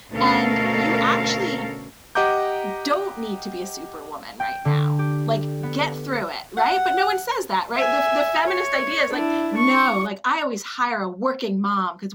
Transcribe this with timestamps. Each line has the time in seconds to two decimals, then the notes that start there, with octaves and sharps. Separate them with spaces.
0.12 D2 B2 C#4 A4 A#4 F5
2.15 G4 D#5 F#5 A#5 D6 G6
4.40 G5
4.65 D3
4.99 G4
5.63 B3
6.58 F#5
7.76 E5 G#5
8.47 C#5
9.13 D4 E4
9.57 C#6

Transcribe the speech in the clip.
And you actually don't need to be a superwoman right now. Like, get through it, right? But no one says that, right? The, the feminist idea is like, no, like, I always hire a working mom because